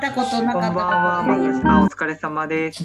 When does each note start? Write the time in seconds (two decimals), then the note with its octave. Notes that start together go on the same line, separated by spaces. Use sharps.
0.19 G5
0.89 A5 F#6
1.26 C4 G4
1.63 D2 G3 A#3 D#4 A#5 G6